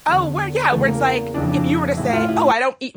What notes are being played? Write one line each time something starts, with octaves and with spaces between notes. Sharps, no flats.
E2 D3
E2 C#3 E3 A3
A#3
F2 C#3 E3 D4
A2 E3 E4
F4
E4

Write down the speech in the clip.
Oh, where, yeah, where it's like, if you were to say, oh, I don't eat